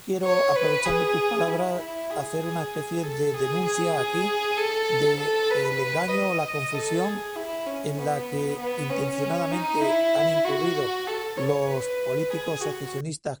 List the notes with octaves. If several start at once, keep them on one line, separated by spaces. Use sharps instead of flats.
C#5
B4
G#4
E4
E4
G#4
A4
G#4
G#4
G#4
A4
A4
B4
D#5
A4
G#4
E4
C#4
B3
B3
C#4
D#4
E4
F#4
A4
C#5
B4
G#4
F#4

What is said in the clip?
quiero, aprovechando tus palabras, hacer una especie de denuncia aquí de el engaño o la confusión en la que intencionadamente han incurrido los políticos secesionistas